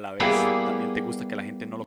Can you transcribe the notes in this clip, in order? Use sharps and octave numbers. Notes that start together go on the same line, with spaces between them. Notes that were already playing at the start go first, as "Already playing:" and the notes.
G3 A#3 B3 E4 G4 G#4